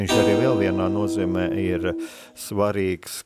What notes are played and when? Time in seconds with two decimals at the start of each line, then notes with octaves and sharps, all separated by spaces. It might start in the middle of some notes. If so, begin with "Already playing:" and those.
0.09 B3 D#4 E4 G4